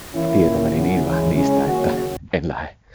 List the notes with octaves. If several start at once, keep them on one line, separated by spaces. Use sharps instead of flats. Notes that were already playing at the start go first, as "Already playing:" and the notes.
E3 A#3 C#4 E4
A#2 A#3 C#4
C#3 F#3 C#4 E4
E3 G#3 C#4
C#3 G#3 C#4
D#3 F#3 A#3 C#4 F#4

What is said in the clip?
tietäväni niin vähän niistä, että en lähde